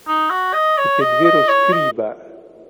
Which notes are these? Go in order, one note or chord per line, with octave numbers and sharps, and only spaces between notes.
D#4
F#4
D#5
C#5
D#5
D#5
C#5
D#5